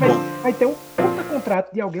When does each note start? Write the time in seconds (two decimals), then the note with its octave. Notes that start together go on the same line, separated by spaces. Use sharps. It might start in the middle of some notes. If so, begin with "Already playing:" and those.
0.03 D3 F3 C4 C5
0.98 A#2 F3 C4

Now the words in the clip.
vai, vai, ter um puta contrato de alguém.